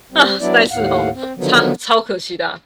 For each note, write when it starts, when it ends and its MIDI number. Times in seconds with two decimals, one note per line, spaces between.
0.12 0.35 55
0.12 0.35 60
0.40 0.62 54
0.40 0.62 59
0.40 0.62 62
0.40 0.62 64
0.40 0.62 74
0.71 1.09 39
0.71 1.09 45
0.71 1.09 77
0.71 1.09 78
1.14 1.33 60
1.37 1.72 50
1.37 1.72 51
1.37 1.72 53
1.37 1.72 54
1.37 1.72 59